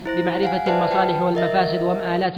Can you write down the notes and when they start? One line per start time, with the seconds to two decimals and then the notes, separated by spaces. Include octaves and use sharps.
0.06 E4 C5 A#6
0.43 F5 F#5 G#5
0.66 B4 C5 D5 E5 A5
0.91 F4 B4 G5 A5
1.35 A#4 D#5 E5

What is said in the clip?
بمعرفة المصالح والمفاسد ومآلات